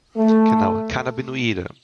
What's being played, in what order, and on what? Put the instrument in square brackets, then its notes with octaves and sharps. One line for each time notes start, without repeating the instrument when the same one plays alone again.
[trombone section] A3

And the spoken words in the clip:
Genau, Cannabinoide.